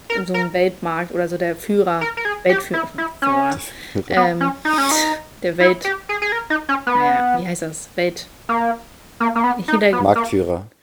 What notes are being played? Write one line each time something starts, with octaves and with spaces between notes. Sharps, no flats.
A#4
A#4
A#4
A#4
G#4
G4
E4
E4
C#4
B3
C#4
D#4
C#4
D#4
E4
G4
G#4
G#4
A#4
D#4
C#4
B3
A#3
A#3
A#3
B3
D#4
B3
A#3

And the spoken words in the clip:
so ein Weltmarkt oder so der Führer, Weltführer, Führer, ähm, der Welt, naja, wie heißt das? Welt, hier der Marktführer.